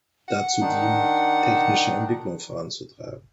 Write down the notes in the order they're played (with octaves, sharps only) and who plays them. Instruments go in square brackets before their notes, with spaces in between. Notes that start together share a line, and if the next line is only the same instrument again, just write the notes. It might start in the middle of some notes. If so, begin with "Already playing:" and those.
[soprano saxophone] F#5
[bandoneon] D#3 D4 D#4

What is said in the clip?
dazu dienen, technische Entwicklung voranzutreiben.